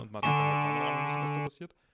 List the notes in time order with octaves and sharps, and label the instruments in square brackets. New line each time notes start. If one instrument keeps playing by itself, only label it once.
[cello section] D3 [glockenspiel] G#5 C#6 E7